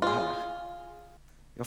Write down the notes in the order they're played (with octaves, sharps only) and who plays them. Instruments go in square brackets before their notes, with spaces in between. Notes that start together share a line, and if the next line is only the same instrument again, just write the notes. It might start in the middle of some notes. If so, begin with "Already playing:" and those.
[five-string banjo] F4 G#4